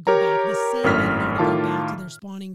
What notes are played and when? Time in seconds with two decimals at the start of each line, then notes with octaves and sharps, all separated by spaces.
0.07 G4 A#4 C#5 A#5
0.84 G#1 F#2 A2 F6 B6
1.38 A2 D#3 F4 A5 D6